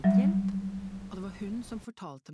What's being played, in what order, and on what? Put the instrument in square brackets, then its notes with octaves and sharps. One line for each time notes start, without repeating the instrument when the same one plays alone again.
[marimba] F#3 G3 E5